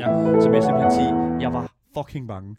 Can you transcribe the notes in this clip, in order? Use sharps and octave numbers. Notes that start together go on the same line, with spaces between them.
A2 E3 E5
B4
A4
B4
C#5
F#5
E5
E2 E3 F#5